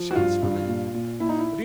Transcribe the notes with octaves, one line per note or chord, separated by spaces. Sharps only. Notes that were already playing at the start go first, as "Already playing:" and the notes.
Already playing: F3
F#4
G2 F4
G2
A#2
A#2
A#2 E4
D#4
E4